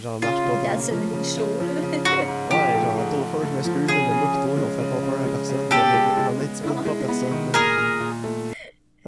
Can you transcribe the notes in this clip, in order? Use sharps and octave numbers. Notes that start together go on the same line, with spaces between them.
C#3 F4
C#3
A#3
F3
C#3
C#3
F3
C#3
G#2 F#4
G#2
F3 G4
A3
G#2
G#2
A3
F3
C#3 G#4
C#3
C#3
G#3
C#3
C#3
G#3
C#3
B3 G4 A4
G#3
G#3
G#3
E4
G#3
B3
D#3
A#2 G#4 A#4
A#2
A#2
A3